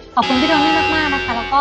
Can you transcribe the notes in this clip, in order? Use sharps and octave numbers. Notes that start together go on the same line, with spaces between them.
F#4 G#5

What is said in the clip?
ขอบคุณพี่โทนี่มากๆนะคะ แล้วก็